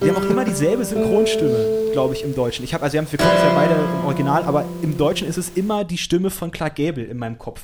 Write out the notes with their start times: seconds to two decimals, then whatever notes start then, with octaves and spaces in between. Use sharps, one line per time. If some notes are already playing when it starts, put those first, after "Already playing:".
0.01 G3
0.95 A3
3.19 F3 G3 E4 B4 C6